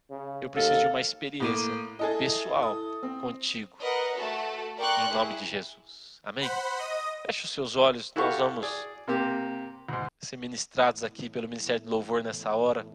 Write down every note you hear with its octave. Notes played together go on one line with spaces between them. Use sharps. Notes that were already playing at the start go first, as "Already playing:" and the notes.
C#3
D#2 A4 F5
A2 A#3 D#7
E4 G#4 A4 D#5
A4 D#6
C4
A#4 B4 D#5 F#5 A#5
A3 F#4 A4
A#4 D5 G5 C6 C#6 F#6
E4 G#4
C5 F#5 B5
D#5 D#6
E4 F#4 G4 A4 F5 C#6
G#4 D5
C3 A#3 G4
D2 G#2